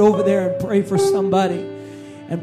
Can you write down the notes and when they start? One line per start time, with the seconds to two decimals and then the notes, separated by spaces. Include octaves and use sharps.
0.14 C#5
0.95 G4